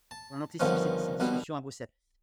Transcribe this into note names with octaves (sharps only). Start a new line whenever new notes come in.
A5
G2 D3 D#3 F3 B3 C#4
B1 B2 G3 B3